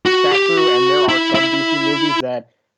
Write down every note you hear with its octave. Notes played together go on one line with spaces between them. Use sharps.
F#4
G4
F#4
E4
E4